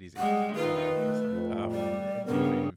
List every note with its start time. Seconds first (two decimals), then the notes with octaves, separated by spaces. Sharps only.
0.17 G3 G#3 F#5
0.55 D#3 D#4 F4 B4
0.96 A3
1.30 F2
1.71 G3 D5
2.26 G2 C#3 B3 A#4